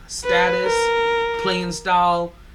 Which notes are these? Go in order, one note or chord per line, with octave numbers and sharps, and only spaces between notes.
B4
A#4